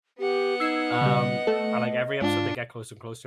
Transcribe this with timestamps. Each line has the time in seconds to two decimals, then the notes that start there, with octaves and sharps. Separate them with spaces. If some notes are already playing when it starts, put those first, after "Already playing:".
0.20 B3 G4 F#5
0.60 D#4 E6 G#6 C7
1.01 C#3 G3 D#5
1.47 A3 A4
2.22 G#2 D4 F4